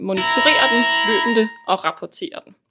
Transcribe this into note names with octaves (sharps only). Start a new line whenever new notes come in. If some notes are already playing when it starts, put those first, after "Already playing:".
E4 A#5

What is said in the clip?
monitorerer den løbende og rapporterer den.